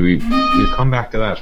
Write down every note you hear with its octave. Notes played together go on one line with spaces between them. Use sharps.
A#3
C4 D#5
C4